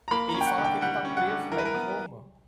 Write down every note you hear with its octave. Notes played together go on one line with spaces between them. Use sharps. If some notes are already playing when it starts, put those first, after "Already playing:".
A#5
A#3 B5
A#5
C#4
G5
F#5
D3
G5
G3 F#5
C#4
F#5
D3
E3 A#4
B4
A#4
B3